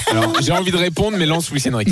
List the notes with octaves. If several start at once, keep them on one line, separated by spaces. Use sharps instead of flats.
E4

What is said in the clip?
Alors, j'ai envie de répondre, mais lance Luis Enrique.